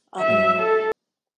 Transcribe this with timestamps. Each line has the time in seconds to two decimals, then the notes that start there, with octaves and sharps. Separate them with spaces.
0.20 E5
0.60 A4